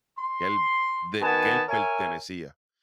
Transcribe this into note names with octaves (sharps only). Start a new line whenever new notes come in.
C6
D#3 B3 F#4 G#5 A5
A#4 C#5 E5 G#5